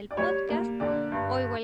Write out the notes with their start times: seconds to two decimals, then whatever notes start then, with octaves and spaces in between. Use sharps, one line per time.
0.11 D5
0.17 G3 C#5
0.49 A#3
0.80 D3 D5
1.12 G2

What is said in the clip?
el podcast o igual